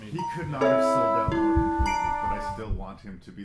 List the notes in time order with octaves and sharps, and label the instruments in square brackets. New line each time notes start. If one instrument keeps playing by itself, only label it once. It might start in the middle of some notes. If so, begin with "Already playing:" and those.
[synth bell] A#5
[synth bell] C4 A4 C#5 [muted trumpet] E4
[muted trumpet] D4 [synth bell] E4
[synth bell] A#5 C7 D7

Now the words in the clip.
He could not have sold out more completely, but I still want him to be